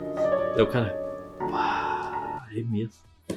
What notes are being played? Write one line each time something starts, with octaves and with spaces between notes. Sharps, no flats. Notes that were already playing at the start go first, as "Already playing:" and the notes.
Already playing: F#2 D3 F3 D#5
D#5
D5
C#5
D5
D2 D3 F3 A#5
A5
G#5
A5
A#5
A5